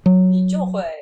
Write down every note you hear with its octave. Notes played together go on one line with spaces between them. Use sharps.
F#3